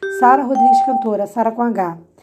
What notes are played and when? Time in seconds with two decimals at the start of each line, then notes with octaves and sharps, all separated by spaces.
0.03 G4
0.55 G5